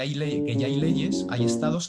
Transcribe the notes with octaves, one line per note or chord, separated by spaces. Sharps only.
D3
C#3
C2
F#2
A#2
A#1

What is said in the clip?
hay que ya hay leyes, hay estados